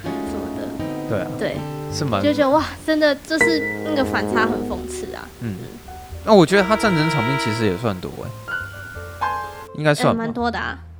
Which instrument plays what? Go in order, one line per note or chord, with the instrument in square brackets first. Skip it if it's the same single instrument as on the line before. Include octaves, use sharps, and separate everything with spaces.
[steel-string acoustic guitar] G#3 A3 C#4 D#4 F4 F#4
D3 B3 C4 D#4
D3 G4 A4
A#3 C5
B4
[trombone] G#2 [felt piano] A#4 [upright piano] B6
[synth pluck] B3 F#4
[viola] E4 A#4
[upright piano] F6 F#6
G#5 A5 C6 G6